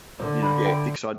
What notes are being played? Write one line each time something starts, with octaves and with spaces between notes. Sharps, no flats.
D3 C5
B5
G5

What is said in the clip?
you know, Yeah. thick side.